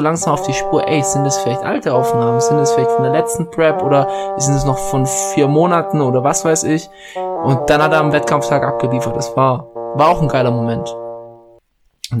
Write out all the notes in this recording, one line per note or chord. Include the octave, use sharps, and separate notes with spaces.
G3
F#3
G3
A#3
G3
F#3
G3
F#3
E3
D3
F#3
A#2
A#2